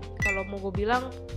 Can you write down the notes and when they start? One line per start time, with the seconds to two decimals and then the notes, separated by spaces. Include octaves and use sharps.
0.22 B6
0.25 E7
0.29 D7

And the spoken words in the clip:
Kalau mau gue bilang